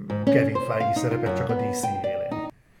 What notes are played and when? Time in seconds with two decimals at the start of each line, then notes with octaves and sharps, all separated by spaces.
0.10 G#2
0.27 C#4
0.55 C5
0.80 F5
0.96 D#4
1.11 F4
1.26 F#2
1.49 B3
1.83 G5
2.04 D5
2.31 D#4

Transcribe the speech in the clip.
Kevin Feige szerepet csak a DC élén.